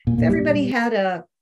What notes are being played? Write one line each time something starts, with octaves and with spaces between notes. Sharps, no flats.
A#2
A#2
G3